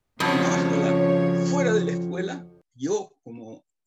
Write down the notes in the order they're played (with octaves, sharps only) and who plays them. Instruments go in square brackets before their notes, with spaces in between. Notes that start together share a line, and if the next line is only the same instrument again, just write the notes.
[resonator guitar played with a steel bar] F2 [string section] C#3 C#5 [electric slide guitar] F3 F#4